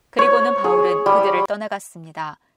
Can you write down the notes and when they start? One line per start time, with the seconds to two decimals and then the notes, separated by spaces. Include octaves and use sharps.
0.19 C#5
0.64 G#4
1.06 G3